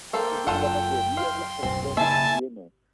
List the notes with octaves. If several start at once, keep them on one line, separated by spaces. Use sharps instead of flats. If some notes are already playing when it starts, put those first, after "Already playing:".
A#3 A4 C5 G5
F#1 F#2 F4 A4 F#5
F5 C6
D1 B1 F#2 C4
C#3 A#3 E4 E5 G#5 A5